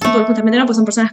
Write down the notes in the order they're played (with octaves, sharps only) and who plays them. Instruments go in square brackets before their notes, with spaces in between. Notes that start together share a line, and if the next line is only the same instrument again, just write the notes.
[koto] A3 A4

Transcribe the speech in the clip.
fútbol justamente no, pues son personas